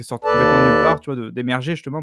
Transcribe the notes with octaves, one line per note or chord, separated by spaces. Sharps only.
D#2 A4 B4 D5 A5